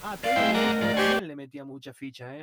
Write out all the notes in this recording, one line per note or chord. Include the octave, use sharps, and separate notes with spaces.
D5 F5
G2 A3 C4 E4 G#4 D#5 G5
A#4 D5 F#5 A#5
G#2 F3 D5
G4 C5 C#5 G#5